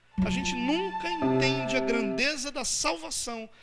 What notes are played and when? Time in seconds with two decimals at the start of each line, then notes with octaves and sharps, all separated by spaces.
0.18 F#3 F4 A5
1.22 C3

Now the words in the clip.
a gente nunca entende a grandeza da salvação